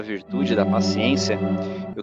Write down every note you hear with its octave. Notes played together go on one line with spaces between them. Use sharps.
G2 F#3 G3 E5